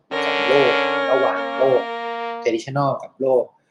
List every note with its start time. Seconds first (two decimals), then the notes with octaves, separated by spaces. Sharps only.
0.12 D3 C#4 A#4
1.37 A#3 A#4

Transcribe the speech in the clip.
สองโลกระหว่างโลก traditional กับโลก